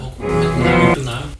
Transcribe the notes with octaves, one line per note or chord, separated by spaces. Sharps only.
C3 E3 F#3 G#4
E2 B2 F3 F#3 B3